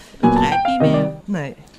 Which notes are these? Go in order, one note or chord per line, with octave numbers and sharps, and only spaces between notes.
A#2 F#3 B3 G#5
A5
G5
F5
C3 D#3 G3 D#5
D5